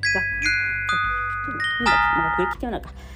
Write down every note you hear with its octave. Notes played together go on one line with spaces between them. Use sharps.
G#6 B6 D#7
F#6 C7 D7 D#7
D#6 F#6
A#6 G7
G#5 A#5 D#6 F6 A6 B6